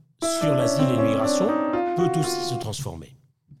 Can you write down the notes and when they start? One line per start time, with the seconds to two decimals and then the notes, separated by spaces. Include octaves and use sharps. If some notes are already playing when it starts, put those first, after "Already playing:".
0.22 E4
0.41 D4
0.60 C#4
0.79 C4
0.98 C#4
1.23 D4
1.49 D#4
1.73 F4
1.98 F#4
2.24 F4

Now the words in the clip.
sur l'asile et l'immigration peut aussi se transformer.